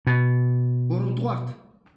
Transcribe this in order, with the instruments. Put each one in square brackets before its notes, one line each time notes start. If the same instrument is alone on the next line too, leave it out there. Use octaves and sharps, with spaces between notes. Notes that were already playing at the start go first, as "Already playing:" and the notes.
[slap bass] B2